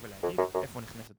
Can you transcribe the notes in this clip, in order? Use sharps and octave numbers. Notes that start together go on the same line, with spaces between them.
F2
F#2
F#2